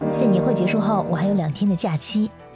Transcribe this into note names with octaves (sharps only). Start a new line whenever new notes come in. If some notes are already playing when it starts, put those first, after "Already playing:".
D#3 G3 A#3